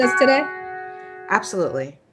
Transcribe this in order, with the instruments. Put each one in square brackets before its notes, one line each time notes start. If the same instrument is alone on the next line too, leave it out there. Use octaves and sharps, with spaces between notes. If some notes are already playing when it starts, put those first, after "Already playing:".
[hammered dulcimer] F#4 G#4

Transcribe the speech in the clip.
us today? Absolutely.